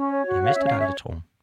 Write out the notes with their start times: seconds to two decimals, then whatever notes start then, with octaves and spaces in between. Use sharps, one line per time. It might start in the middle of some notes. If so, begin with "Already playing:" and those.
Already playing: C#4
0.10 C#5
0.26 F#4
0.42 C#5 F5
0.55 E5
0.58 C#4
0.66 F5
0.75 C#5 E5